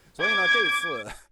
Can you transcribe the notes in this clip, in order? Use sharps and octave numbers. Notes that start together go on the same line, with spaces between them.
D6 G#6